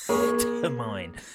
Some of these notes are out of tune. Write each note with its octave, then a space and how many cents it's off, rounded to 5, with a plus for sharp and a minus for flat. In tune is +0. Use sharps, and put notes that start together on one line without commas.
A#3 +35 G#4 +0 C#5 +0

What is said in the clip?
to mine,